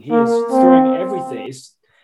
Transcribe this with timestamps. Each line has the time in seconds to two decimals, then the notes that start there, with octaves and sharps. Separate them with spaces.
0.11 A#3
0.52 C4